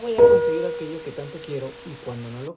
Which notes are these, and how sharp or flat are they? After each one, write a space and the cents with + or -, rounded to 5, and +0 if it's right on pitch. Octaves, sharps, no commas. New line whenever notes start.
A#4 +45